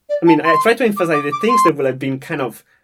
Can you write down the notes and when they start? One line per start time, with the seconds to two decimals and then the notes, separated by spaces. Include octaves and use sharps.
0.09 D5
0.27 A5
0.45 C6
0.97 D6
1.13 D6
1.32 D6
1.49 C6